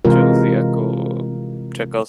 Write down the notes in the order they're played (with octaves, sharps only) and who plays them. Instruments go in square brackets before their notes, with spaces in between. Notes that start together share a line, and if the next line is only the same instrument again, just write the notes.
[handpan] C3 E3 G#3 F4 A#4